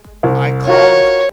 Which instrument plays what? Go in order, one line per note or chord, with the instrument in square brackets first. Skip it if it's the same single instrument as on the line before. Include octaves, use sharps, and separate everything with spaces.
[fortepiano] C2
[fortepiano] F4 F#4 A#4 [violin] C#5